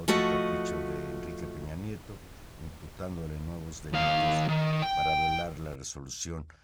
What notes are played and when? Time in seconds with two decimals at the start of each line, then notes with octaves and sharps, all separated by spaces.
0.08 F3 A3 F#4 D#5
3.93 D#2 F5
4.48 D#3
4.83 G5